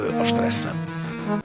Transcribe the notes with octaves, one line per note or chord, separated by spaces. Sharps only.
D#3 A#3
G#2
G#2
D#3
E3
E3
A#3
E3
G#3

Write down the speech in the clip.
a stresszen.